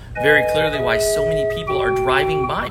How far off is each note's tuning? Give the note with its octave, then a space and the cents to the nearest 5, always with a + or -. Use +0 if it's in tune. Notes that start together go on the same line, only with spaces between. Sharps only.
B4 +0 D#5 -10 G#5 +0
G#4 +0 E5 -35
F#4 +35 G5 +0